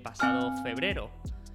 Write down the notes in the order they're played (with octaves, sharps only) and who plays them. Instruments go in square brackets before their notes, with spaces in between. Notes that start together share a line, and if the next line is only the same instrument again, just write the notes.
[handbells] C4 G#5 F6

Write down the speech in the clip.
pasado febrero.